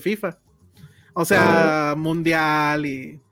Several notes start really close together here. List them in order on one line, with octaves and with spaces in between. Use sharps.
D#3 E4 G3 B3 C4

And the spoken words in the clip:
FIFA. O sea, mundial y.